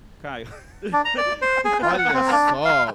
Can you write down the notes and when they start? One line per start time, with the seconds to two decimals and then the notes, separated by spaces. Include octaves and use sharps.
0.93 D4
1.05 A#5
1.18 D5
1.42 C5
1.65 G#4
1.83 F4
1.99 F#5
2.14 C4
2.32 D4
2.65 F5